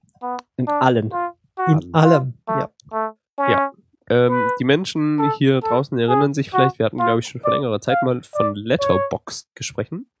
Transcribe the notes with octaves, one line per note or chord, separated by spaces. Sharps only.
B3
D4
F4
F#4
F4
A3
A3
C#4
B4
A4
A4
G#4
F#4
F4
D5
F5
D5
C#5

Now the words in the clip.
In allen. In Allem. allem, ja. Ähm, die Menschen hier draußen erinnern sich vielleicht, wir hatten, glaube ich, schon vor längerer Zeit mal von Letterboxd gesprochen.